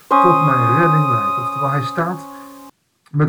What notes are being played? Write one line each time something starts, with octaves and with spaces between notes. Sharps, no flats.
C#4 C5 D#6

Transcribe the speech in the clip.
tot mijn redding leidt. Oftewel, hij staat met